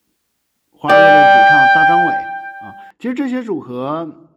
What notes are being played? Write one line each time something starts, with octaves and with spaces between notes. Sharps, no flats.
D5 G5